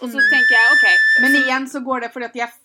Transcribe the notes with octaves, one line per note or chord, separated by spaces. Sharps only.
G#6
A6